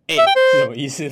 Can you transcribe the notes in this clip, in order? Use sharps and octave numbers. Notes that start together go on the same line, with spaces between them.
E5
G5
C5